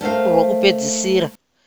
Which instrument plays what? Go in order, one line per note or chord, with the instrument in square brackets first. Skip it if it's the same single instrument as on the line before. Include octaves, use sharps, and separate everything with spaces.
[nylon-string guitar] A3 A#4 C5 F5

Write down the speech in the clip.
rwokupedzisira.